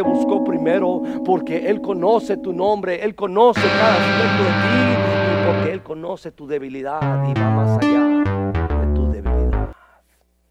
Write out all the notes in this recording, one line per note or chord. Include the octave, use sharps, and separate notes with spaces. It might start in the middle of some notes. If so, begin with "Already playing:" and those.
B3 C4 D#4 C#5 G#5
G#2 G3
C#3
A2
D4
G2
E2
D2
B1
G#1